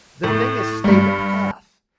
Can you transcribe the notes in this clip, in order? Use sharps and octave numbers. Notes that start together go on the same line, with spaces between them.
A2 A3
G2 G3